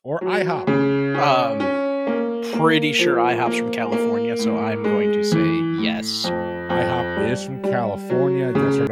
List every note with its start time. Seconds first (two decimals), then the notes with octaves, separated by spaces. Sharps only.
0.21 F#3
0.67 C#3
1.14 C#4
1.60 C#4
2.07 A#3
2.53 A#3
2.99 F3
3.46 A#3
3.92 A#3
4.39 A2
4.84 G#3
5.32 E3
5.78 A2
6.24 F2
6.70 F2
7.16 G3
7.64 G3
8.10 F#3
8.55 C#3